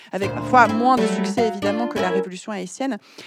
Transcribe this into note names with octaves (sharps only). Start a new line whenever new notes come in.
D2 A#2 C5
C4 E4
F#3 G3 A3
F#3 F5
D4 F4
C#4 E4 A#4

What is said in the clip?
avec parfois moins de succès évidemment que la révolution haïtienne.